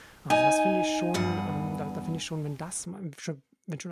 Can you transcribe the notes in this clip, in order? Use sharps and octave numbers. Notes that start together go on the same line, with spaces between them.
D#4 G#5
E2 G2 F#5